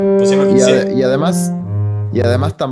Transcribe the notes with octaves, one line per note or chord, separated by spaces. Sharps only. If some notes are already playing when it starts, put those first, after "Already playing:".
Already playing: G3
F3
G#2
G2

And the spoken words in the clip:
pusieron lo que y, quisieron. y además Y además,